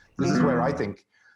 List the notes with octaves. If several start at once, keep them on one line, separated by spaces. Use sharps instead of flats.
F#2
F3
G2
B2
E2